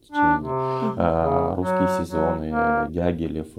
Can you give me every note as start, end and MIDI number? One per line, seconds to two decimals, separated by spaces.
0.12 0.34 62
0.41 0.93 48
1.16 1.47 49
1.61 1.99 54
2.08 2.34 54
2.48 2.81 58